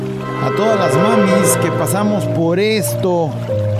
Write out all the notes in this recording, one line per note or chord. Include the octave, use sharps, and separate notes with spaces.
D#4 G4 G#4 B4 C5 E5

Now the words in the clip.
a todas las mamis que pasamos por esto,